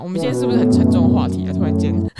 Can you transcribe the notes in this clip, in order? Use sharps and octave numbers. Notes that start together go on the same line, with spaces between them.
E3
C#3
B2
B2
A2
F#2
A2